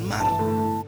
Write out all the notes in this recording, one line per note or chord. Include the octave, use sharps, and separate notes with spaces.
E3 A5
A2
A2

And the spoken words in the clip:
mar.